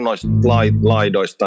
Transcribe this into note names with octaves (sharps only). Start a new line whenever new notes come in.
G#1 A2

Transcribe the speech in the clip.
noista laidoista,